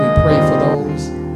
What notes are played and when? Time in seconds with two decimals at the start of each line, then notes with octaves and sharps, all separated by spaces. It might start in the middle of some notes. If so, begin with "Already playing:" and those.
Already playing: D#5
0.27 D#3 G3 C4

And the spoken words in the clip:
We pray for those